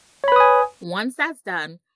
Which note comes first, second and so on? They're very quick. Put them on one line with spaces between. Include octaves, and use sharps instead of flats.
C#5 B5 B4 D#6 G#5